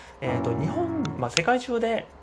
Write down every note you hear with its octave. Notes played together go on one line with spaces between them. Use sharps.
F#2 A#2 E4